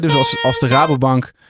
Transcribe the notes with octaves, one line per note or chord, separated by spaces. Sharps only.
A#4
C5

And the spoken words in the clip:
Dus als, als de Rabobank